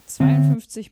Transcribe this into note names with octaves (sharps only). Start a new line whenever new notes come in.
D3 C4